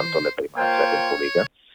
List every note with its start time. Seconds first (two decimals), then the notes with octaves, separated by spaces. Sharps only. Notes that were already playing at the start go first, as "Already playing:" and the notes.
Already playing: C5
0.56 A#3 F4 C5 C#5 G5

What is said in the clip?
tanto le pedimos a la administración pública